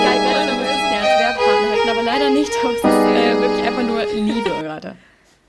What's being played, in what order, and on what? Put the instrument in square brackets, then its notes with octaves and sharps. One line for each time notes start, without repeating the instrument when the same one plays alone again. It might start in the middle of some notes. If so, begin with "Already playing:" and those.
Already playing: [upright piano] G3 A#3 D#4 G#4 [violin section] E5 G#5
[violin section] E5 G#5
D#5 G5
G#4 B4
A#4
G#4
A#4
[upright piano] G3 B3 D#4 G4 [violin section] G#4
[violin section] A#4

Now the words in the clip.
geil wäre das, wenn wir es Disney gar als. Werbepartner hätten. Aber leider nicht. Aber es ist Ja. äh, wirklich einfach nur Liebe gerade.